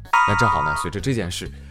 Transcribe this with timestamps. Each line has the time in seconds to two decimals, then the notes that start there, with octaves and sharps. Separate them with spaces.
0.13 A#5 B5 C#6 D#6 F6